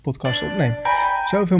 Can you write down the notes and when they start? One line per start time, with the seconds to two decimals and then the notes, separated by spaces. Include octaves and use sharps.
0.25 D4
0.85 G5 G#5 A#5 B5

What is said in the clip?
podcast opneem. Zoveel